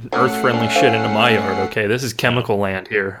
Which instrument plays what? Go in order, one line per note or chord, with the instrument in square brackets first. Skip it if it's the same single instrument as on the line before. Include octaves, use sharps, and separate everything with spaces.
[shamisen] F#3 C#4 A#4 [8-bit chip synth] A3 F#5 C7
[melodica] C#4 [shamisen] D4
[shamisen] D3 C5 F5